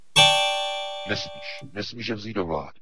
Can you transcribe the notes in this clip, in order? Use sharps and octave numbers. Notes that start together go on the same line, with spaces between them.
D5 G5 A5 C#6